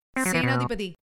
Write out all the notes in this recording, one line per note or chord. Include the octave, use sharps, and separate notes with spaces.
C4
F#3
E3
B2